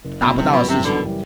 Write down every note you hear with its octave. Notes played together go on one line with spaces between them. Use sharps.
F#1
B2
F#2 C3 E3 G3
B2
F#1 C3
B2 D3
E3 G3